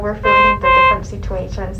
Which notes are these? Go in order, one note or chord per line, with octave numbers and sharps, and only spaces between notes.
C5
C5